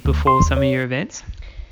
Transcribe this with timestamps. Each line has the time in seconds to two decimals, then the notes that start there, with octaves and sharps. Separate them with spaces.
0.05 D2
0.27 C6
0.43 D#2
0.57 C#5